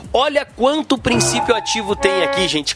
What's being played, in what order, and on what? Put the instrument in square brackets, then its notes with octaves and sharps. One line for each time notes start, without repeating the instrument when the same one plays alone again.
[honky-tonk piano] C2 F4 D#7
G#5 A5
[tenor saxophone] C#4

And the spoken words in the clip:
Olha quanto princípio ativo tem aqui, gente.